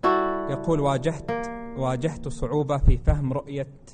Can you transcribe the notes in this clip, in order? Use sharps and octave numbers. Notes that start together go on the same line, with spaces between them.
G3 E4 F#4 A4
A#3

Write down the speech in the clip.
يقول واجهت واجهت صعوبة في فهم رؤية